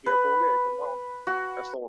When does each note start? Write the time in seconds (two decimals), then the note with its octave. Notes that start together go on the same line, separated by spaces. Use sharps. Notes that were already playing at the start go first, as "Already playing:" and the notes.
0.06 B4
1.27 F#4